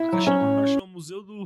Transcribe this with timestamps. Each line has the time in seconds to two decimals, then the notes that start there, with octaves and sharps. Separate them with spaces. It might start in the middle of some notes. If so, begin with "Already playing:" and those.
Already playing: E4 E5
0.12 F#3
0.27 C#4 C#5
0.40 A2